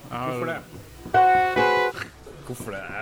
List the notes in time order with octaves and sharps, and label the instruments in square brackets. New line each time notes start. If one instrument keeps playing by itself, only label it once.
[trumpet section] F#4 [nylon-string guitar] C5 F#5
[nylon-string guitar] F#4 G#4 C5 [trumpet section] B4